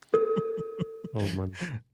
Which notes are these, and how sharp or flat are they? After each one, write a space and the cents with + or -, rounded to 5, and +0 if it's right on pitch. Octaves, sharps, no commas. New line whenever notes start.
A4 +30